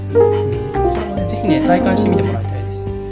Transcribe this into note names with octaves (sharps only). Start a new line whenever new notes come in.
A#4
G#4
G4
F4
D#4
C4
A#3
G#3
F3
G3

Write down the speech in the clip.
これもね是非ね体感してみてもらいたいです。